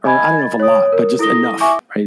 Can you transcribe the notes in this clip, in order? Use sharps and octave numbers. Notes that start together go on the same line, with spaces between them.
D#5 G#5 B5 G#6
A6
C#5 D#6
A#4
E4 A4 D#6 A#6 G7
E5 G#5 C#6 D6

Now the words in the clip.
Or I don't know if a lot, but just enough, right?